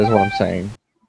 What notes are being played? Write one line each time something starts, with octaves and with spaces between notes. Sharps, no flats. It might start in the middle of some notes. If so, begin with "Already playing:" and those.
G5
E6
G5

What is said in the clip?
Is what I'm saying.